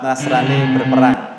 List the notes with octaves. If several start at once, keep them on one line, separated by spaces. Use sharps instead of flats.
D3
D#3
C3
C#3
C3
C3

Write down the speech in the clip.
Nasrani berperang